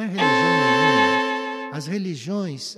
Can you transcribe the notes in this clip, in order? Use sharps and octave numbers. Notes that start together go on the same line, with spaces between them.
C4 A4 C#5